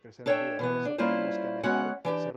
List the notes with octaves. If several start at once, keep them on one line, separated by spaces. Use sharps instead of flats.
D4 A4 C#5 D5 E5 G5
B2 E3 B3
D4
G3 A#3 C#4 E4 F4 C5
G#3 B3 C#4 F#4 C#5 F#5
E3 D4 G4